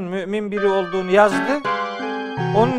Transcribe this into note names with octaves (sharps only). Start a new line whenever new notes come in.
D5 D#6 G6
C#6
G3 A3 C#4
G3 G#3 B4 F5 C6 D6 F#6
C4 A4 G#5 G6
C3 E3 F#4 F#5 G5 A#5